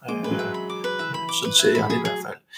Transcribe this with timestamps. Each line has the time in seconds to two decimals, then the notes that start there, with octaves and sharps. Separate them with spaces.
0.08 G#3 D6
0.23 G#3 B4
0.31 F#3
0.39 E5
0.54 B5
0.70 D6
0.84 B4
0.99 E3 E5
1.14 B5
1.29 D6
1.45 B4
1.59 E5
1.64 A3
1.75 G#3 B5
1.89 F#3 G#4
2.05 G#4